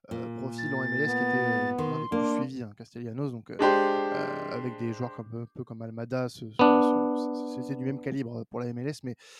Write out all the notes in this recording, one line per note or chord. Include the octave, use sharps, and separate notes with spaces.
A#2
A6
B3
D#3 C6
A#3 D4
G#3 D4 G4 C5
B3 D4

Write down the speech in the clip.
profil en MLS qui était l'un des plus suivis, hein, Castellanos, donc avec des joueurs comme, un peu comme Almada, ce, voilà, c'était du même calibre pour la MLS, mais